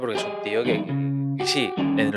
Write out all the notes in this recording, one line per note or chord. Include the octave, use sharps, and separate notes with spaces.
G4 G#4 B4 D#5
B2 D#3 E3 G3
C#3
F#4 G4
G2 D3 D#3 C#4 D5 G5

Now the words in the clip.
porque es un tío que, sí, en